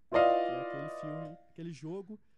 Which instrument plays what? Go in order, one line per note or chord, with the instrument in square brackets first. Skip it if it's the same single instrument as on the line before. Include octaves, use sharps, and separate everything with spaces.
[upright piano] E4 F4 B4 D5 D#5 F5